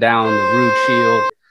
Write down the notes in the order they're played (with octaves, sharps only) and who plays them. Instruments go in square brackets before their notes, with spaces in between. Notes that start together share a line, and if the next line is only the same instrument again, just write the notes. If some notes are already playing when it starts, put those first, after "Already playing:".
[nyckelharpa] C5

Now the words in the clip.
down the rude shield,